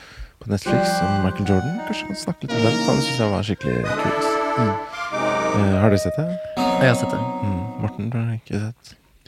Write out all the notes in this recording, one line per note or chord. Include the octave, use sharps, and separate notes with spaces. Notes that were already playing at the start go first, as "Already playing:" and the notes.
F3 G3 G4 C5 D5 F#6
F#5
D#4
C#3 E3 A#3 D#4 A#4
C5
B2 D3 G#3 B4 D#5 D#6
D4 E4 A4
F5 C6 D6
F#2 C3 G#3 D#4 D6
D#5
F#3 B3 C4 D#4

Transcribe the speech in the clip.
på Netflix om Michael Jordan. Kanskje jeg kan snakke litt om den. for han syns jeg var skikkelig kul. ass Mm. uh, Har dere sett det? Jeg har sett det. Mm. Morten har ikke sett.